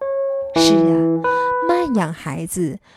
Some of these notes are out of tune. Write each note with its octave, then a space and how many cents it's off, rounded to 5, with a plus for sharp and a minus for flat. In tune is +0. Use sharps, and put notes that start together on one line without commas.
C#5 -25
E3 -5
B4 +5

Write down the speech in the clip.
是啊，慢养孩子，